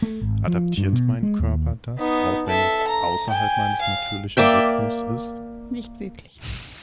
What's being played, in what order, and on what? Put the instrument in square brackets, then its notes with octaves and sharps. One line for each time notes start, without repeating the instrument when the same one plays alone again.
[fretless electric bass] A3
G#1
F3
G2
B2
G#3
D#2
[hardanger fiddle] B3 D#4
A4 E5
A#5
G5 G#5
F5
[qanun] A#3 D5 E5 G5